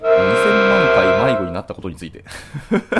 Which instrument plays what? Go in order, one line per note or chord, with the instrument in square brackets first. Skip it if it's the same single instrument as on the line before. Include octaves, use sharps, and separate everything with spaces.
[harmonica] A#4 C5 E5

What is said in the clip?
2000万回迷子になったことについて